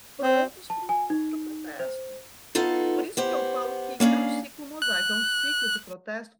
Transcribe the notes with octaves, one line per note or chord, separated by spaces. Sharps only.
C4
A5
G#5
D#4
C5
B3 D#4 F4 A4
B3 G4 C5
A#3 C#4 D4 F5
F#6